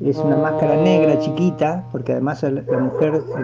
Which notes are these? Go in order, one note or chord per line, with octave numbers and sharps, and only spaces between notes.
D#3
D#3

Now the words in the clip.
es una máscara negra chiquita, porque además la mujer